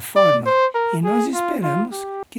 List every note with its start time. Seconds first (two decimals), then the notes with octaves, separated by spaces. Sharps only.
0.16 D5
0.46 C5
0.74 A#4
1.04 G#4
1.34 F4
1.62 F4
1.92 G4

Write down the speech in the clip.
forma, e nós esperamos que